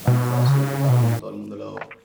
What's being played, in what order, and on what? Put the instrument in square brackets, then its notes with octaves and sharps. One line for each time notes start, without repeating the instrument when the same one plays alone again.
[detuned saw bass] B2
C#3
B2
A#2